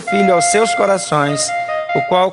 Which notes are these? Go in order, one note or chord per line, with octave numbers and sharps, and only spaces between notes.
F5
F5
D#5
F5
D#5
F5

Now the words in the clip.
Filho aos seus corações, o qual